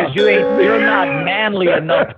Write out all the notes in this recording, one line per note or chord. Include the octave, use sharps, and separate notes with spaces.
C#4 B4 C5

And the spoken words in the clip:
because you ain't you're not manly enough